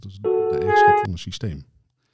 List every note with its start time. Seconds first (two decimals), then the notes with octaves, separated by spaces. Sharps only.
0.25 F#4 A4
0.67 G#4